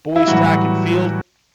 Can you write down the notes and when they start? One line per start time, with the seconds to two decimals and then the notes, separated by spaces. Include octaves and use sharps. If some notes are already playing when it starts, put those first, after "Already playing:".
0.16 E4
0.27 A2 E3 F#3 G3 F#4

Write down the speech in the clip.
Boys track and field,